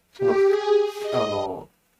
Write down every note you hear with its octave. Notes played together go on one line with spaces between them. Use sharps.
G4
G#4
D#5